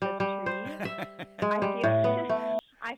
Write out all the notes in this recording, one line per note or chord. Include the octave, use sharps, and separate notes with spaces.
G3
G3
C5
E5
G#3
G3
A2
B3
A3